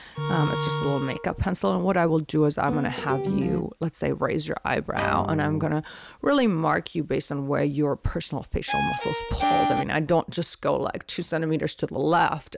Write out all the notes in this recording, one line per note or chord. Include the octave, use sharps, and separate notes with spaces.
D3 A#4 C#6
B3
A#4
G4
G3
F3
G2 D#5 B5
G#5
A#4
D4 G5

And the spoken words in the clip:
um, it's just a little makeup pencil. And what I will do is I'm going to have you, let's say, raise your eyebrow and I'm going to really mark you based on where your personal facial muscles pulled. I mean, I don't just go like two centimeters to the left.